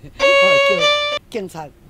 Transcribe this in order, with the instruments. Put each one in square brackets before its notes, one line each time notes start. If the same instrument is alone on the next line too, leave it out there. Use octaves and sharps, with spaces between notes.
[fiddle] C#5
D5